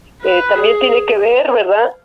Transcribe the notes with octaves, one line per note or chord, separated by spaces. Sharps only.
B4
G#4